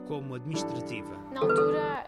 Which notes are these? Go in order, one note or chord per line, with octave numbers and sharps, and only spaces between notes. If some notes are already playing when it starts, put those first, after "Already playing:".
Already playing: F#3 B3 D4
G2 E3 G3 D4 A4
E2 D3 G3 B3 A4
B4
A4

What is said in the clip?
como administrativa. Na altura